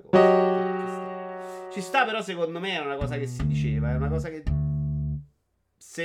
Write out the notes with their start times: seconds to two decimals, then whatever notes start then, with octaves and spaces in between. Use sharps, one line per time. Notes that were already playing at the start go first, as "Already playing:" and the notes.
0.13 F#3 F#4 G4 D#5
3.01 B2
3.40 D2
4.47 D2